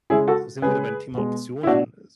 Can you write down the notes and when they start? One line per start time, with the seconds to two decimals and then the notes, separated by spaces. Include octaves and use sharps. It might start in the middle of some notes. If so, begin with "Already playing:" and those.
0.10 C#3 G#3 E4 G#4
0.28 F#4 A4
0.62 C#3 G#3 G#4 B4
1.15 B2 G#3
1.63 E4
1.67 B2 D4 F#4